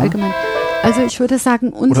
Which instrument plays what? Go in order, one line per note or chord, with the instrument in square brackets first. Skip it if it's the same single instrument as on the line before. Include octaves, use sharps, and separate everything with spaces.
[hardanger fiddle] E4
[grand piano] C5 E5
A4 C5
B4 D5
C5 E5
D5 F5